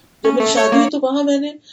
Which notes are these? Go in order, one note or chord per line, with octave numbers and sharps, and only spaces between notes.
C#4
A3
C#5
A#3